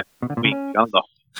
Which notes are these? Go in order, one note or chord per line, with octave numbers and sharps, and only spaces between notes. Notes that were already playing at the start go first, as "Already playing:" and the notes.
B2
D3
A#2
C#3
C#4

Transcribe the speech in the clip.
I skinkan då.